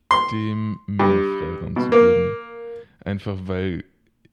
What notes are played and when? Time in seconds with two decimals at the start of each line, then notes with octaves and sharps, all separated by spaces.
0.11 C6
0.99 G2
1.76 B2
1.92 A#3